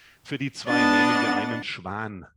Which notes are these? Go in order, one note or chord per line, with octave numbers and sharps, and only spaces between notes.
B3 D4 D#5 A6